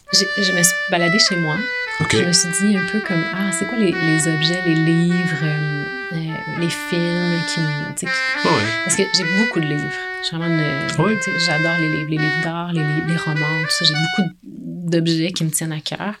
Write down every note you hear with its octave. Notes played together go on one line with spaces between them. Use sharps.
D5
E5
C5
B4
A4
G4
G4
E4
E4
F#4
F#4
F#4
G4
A4
D4
C4
D4
E4
A4
B4
F#4
E4
C5
F#4
F#4
G4
B4
D5
F#5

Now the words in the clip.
J'ai- Je me suis baladée chez moi. Je me suis dit un peu comme Ah, c'est quoi les, les objets, les livres, euh, euh, les films qui me. qui- Ah ouais. Parce que j'ai beaucoup de livres. Ah J'adore les livres, les livres d'art, les, romans, tout ça. J'ai beaucoup d'objets qui me tiennent à cœur.